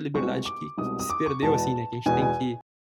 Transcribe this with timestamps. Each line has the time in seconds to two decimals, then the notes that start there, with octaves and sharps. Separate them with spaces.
0.14 C2 B2 G#3 C4 C#6
0.45 D6
0.78 C2 B2 G#3 C4 D#6
0.99 D#6
1.10 D6
1.26 C#6
1.42 E2 B2 G#3 B3 A5
2.06 E2 B2 G#3 B3 G#5
2.22 G#5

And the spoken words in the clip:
liberdade que, que se perdeu, assim, né? Que a gente tem que